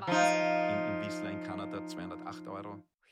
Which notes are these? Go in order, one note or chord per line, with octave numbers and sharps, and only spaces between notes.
F3 D#4